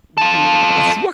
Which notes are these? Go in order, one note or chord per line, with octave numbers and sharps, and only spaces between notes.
F4 A4